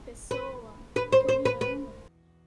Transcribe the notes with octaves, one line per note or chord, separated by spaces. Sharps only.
B4
B4
C5
C5
B4
B4